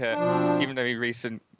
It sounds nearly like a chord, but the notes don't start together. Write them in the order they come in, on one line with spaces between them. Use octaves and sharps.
D4 F3 B2 C4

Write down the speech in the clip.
uh, even very recent